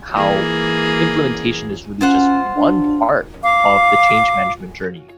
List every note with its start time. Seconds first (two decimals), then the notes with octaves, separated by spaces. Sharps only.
0.13 E3 A#3 G#4
2.01 C#4 F4 C5 F#5
2.56 D4
3.43 F5 D6